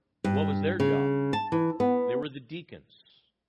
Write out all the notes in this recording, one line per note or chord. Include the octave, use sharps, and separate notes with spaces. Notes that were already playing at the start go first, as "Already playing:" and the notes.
G2
C#3
A5
E3
B3